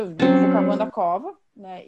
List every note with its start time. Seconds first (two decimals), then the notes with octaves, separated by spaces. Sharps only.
0.20 F#3 C4 C#4 A5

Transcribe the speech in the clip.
Eu digo, vou cavando a cova, né?